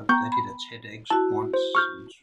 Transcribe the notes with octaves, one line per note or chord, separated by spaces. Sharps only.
B3 G5 A#5 C#6 G6
B5
E4 F#4 A5
C5
C#6 F6 G6